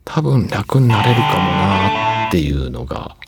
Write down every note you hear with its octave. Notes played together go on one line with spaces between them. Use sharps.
G2 D3
A3
A2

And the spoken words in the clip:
多分楽になれるかもなっていうのがな